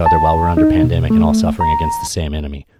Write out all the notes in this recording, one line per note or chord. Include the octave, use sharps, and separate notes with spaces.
A5
D#4
B2
A3
A#5